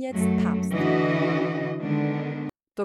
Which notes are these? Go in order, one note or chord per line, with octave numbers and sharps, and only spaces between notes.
F#2 F#3 A3
D3 E3 D4 E4 F#4 D#5
D3 D#3 G#3 B3 D4